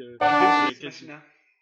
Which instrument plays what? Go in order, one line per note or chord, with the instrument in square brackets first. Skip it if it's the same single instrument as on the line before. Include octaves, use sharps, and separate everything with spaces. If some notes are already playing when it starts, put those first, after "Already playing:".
[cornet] D4 [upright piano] D5 F#5
[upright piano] F#5 A5